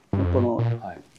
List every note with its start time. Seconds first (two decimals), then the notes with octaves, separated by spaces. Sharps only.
0.13 G2
0.24 F2
0.37 G2
0.58 A#2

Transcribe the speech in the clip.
この、はい。